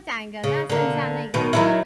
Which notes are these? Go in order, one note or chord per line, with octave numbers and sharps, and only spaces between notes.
C#3
D3 A#3
B2 D#3
D#3 F#3 E4